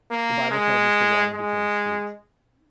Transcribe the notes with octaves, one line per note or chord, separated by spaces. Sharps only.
A#3
G#3
G#3